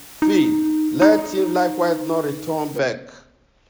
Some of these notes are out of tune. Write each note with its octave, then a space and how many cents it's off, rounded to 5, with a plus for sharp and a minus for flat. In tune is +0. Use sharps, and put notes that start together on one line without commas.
D#4 -5
D#4 +5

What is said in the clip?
field, let him likewise not return back.